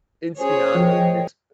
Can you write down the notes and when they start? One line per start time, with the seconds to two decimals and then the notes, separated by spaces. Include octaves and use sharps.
0.39 C#4 F4 G#4 C5 C#5 G#5
0.75 F3 A#4 D#5 G5